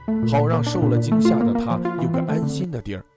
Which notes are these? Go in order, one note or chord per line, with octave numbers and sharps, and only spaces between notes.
A3
A#2
A#2
A#3
D4
A#2
A#2
A3
F4
A#3
A#3
F3
F4
E3
C4
A3
D3